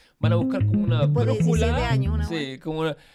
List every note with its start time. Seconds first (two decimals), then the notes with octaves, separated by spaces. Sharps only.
0.23 A2
0.41 C4
0.60 G#2
0.74 G#3
0.87 A#2
1.01 D3
1.18 A2
1.40 E3
1.56 D#2
1.77 A#1
1.90 C3
2.05 D#2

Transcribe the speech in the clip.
Van a buscar como una Después brújula. 17 años, una sí, como una,